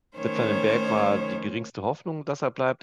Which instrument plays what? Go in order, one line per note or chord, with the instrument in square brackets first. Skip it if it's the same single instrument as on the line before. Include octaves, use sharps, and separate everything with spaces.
[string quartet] D#3 A3 C#4 C5 C#5